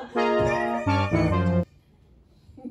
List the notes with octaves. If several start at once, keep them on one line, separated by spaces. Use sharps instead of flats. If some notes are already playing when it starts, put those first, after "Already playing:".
A#3 F4 G#4 D#5 A#5
G2 C#4 A5 C#6 D6 F6
D2 G#2 D#3 E3 C#7
F#2 F3 C5